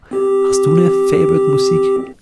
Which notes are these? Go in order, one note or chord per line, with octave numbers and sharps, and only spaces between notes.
C4 G4